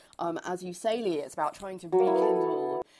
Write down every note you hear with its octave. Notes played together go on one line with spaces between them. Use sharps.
F#3
A#3
E4
B3
A4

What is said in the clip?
um, as you say, Lee, it's about trying to rekindle